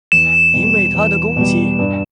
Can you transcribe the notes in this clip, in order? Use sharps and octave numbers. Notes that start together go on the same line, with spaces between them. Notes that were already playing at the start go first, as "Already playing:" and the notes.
E2 E7
B2 G3
E2
B2 G3
G2